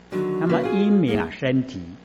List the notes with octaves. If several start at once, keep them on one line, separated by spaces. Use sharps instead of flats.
D3 D#3 F#3 F#4
C#3 A#3 B4
F4 G#4 G#5
A#3 G#4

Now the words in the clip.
那么阴明啊，身体